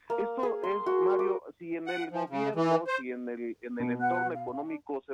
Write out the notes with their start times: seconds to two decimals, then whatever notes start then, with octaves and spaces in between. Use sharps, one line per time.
0.10 A#3
0.43 G#4
0.64 C6
0.86 F#4
1.19 D6
1.87 F#5
2.11 F3
2.30 C#3
2.56 E3
2.87 C5
3.80 B2
4.00 B4 F#5 F#6
4.35 F5
4.52 F5
4.64 D4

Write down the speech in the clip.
Esto es, Mario, si en el gobierno, si en el, en el entorno económico se